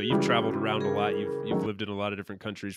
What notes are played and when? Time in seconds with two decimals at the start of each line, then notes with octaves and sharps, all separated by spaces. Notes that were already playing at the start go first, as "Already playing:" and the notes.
Already playing: F#4 G#4
0.10 C#3 E3 G3
0.80 G#4 A#4
1.51 D#3 F#3 A3 C#4 F#4